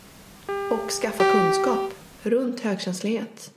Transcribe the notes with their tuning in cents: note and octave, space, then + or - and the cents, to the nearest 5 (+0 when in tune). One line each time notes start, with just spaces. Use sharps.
G4 +25
G4 -20